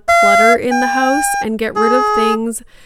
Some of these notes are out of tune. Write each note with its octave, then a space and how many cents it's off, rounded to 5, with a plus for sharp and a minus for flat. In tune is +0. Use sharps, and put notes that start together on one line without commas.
F5 -35
G5 +40
G#4 +25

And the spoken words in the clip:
clutter in the house and get rid of things